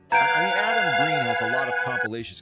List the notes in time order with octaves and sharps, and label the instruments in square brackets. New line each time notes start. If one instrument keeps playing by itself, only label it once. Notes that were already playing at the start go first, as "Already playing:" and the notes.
[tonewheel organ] B4 F#5 G#5 [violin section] F5 [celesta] A#5 G6 D7